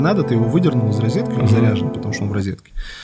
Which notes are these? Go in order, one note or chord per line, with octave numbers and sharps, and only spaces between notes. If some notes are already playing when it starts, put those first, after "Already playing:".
Already playing: F2 C3 A3 B3
A3 B3
F2 C#3